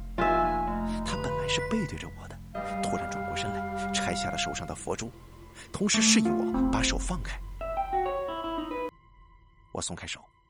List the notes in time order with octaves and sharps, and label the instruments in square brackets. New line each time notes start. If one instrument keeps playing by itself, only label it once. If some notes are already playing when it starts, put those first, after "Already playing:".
[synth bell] F3 A#3 D#4 [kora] F4 E5 [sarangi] G#5
[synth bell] A3 [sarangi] D#4
[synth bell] D3 C6 [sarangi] B4
[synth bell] B6
[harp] G2 D#5 [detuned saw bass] G3 [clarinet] F5
[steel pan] A3
F4
C4
[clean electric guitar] E5
G5
F#4
C#5
E4
E4
D#4
B4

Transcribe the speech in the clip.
他本来是背对着我的，突然转过身来，拆下了手上的佛珠，同时示意我把手放开。我松开手，